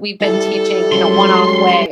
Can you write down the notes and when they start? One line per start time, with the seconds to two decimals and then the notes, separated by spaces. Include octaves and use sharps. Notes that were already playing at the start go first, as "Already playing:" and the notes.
0.21 G3 E4 A4
0.92 F#3 G#3 C#4 C6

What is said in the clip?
we've been teaching in a one off way